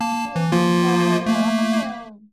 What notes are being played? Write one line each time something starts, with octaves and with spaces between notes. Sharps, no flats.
A#3 A5
E3
F3 A#3 F4
A3 A#3